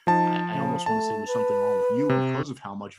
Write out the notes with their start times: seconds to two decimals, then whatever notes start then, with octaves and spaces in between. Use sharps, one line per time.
0.07 F3 D#4 A5
0.52 C#3
0.86 A3 A5
1.27 B4
2.09 C3